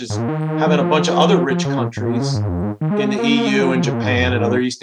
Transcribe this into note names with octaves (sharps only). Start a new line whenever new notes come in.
G#2
A#2
D#3
F3
F3
F3
C#3
A#2
G#2
A#2
C#3
G#2
F2
G#2
D#3
G#3
A#3
G#3
F3
F3
C#3
A#2
G#2
F2
G#2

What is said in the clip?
is having a bunch of other rich countries in the EU and Japan and other East